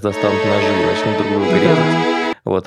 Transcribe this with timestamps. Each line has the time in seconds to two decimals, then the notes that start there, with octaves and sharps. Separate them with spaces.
0.11 A3 D#4 A4 C#5
1.39 B3 E4 G#4 B4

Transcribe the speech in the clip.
достанут ножи и начнут друг друга да. резать. Вот,